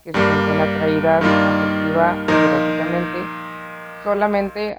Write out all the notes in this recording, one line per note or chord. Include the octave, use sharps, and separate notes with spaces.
G2 G3 A#3
G2 D#3 G3 A#3 F4
A#2 F3 D#4 A#4